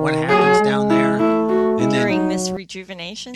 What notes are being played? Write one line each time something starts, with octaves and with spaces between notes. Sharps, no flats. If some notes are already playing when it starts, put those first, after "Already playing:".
Already playing: D#3
F#3 G#4
G#3
E4
A3 E4
F#4
G#3 E4
F#3 D#4